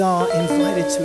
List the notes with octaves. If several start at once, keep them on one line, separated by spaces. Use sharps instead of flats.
A#4
E5
A#4
D4
C#5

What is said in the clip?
are invited to